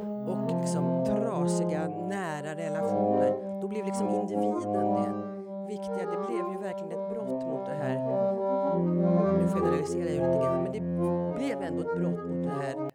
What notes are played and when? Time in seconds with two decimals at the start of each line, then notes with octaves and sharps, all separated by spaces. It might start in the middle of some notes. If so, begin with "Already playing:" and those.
Already playing: G#3
0.14 C3
0.43 F3 A#3
0.63 G#3
0.73 C3
0.82 A#3
1.01 G#3 A#3
1.21 G#3
1.30 F3
1.40 G#3
1.61 G#2
1.90 G3
2.19 G3
2.48 G3
2.77 G#2 A#3
3.06 G3 C4
3.35 G3
3.65 G3
3.94 G#2 A#3
4.15 G#3
4.23 G#2
4.33 C#4
4.48 D#4
4.53 G#2 F4
4.73 G4
4.82 G3
4.93 G4
5.12 G3
5.41 G3
5.70 G3
5.88 A#4
6.00 G3 G#4
6.15 G4
6.29 G3 F4
6.57 G3
6.87 G3 A#3
7.07 A#3
7.16 C3
7.27 C4
7.46 G3 A#3
7.65 C4
7.75 C3
7.85 C4
8.04 G3 A#3
8.18 A#3
8.33 G3 A#3
8.49 C4
8.62 F2 C#4
8.83 D#4
8.92 G3
9.02 F4
9.14 F4
9.21 F2 G4
9.50 F2 G4
9.60 G#4
9.70 G4
9.80 F2 G#4
10.09 C3
10.19 G#4
10.38 F2 G4
10.67 F2
10.97 F3 F4
11.26 C#3 D#4
11.56 F2 C#4
11.85 F2 A#4
12.14 F2 G#4
12.43 C#3 G#4
12.53 G4
12.73 C#3 D#4